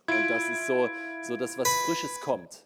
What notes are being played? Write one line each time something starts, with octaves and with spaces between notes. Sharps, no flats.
E4 F4 G#6 D7
B4